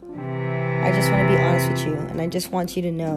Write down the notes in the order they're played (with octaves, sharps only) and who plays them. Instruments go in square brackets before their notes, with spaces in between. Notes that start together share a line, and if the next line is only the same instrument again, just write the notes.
[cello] C3 E3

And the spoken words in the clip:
I just want to be honest with you and I just want you to know